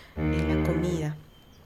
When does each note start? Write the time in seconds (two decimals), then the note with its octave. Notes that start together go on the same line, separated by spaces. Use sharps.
0.15 D#2